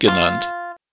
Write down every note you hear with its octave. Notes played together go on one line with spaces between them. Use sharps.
F4